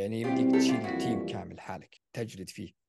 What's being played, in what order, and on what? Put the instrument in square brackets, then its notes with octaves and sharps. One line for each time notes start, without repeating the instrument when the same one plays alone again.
[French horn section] B2 G3 C4 E4 [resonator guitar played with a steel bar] F4 G4
[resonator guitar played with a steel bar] G4 A4
F4 G4
[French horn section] F2 C3 E3 G3 A#3 [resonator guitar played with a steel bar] E4 F#4